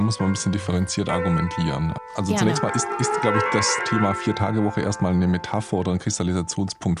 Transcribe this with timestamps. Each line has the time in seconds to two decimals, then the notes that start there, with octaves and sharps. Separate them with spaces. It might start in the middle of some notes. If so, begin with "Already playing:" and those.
Already playing: B4 C#5
0.19 A#4 C5
1.09 A4 B4
2.44 G#4 A#4
2.56 G4 A4
2.67 F4 G4
2.78 G4 A4
2.90 G4 A4
3.00 G#4 A#4
3.12 G#4 A#4
3.23 A4 B4
3.34 A#4 C5
3.46 B4 C#5
3.57 A#4 C5
3.68 G4 A4
3.79 F4 G4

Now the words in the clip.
muss man ein bisschen differenziert argumentieren. Also Gerne. zunächst mal ist, ist, glaube ich, das Thema Vier-Tage-Woche erstmal eine Metapher oder ein Kristallisationspunkt